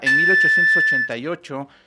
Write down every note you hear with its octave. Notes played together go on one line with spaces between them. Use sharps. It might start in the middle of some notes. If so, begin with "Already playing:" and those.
A6